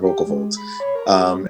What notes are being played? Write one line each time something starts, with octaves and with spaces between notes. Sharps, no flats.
G4
G#3
B5
C#5
A#4
G4
F#3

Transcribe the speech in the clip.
vocal folds. Um,